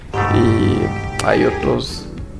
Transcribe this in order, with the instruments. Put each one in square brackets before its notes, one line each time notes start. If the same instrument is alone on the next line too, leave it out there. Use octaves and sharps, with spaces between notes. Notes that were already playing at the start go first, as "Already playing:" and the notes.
[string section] G1 [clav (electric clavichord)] G#2 B2 A3 [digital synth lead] G4
[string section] G#4 A#4